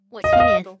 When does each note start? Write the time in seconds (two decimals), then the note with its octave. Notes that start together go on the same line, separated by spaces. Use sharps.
0.24 D#5
0.33 F5
0.40 D#5